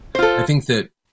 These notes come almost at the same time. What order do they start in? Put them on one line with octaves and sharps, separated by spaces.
C5 F4 A4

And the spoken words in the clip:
I think that